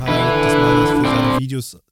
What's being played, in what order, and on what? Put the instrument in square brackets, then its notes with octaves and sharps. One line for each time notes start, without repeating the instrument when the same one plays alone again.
[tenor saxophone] D3 [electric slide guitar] E4 B4
[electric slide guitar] C4 D5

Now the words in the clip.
halt, dass man das für seine Videos